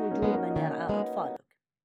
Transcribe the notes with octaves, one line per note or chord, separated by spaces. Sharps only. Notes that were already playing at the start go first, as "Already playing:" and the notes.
Already playing: D#4 F#4
A#3 C#4
G#3 B3
F#4 A#4
D#5
D#3 A#4 C#5
G#3 B3 B4 D#5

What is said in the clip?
وجود من يرعى أطفالك.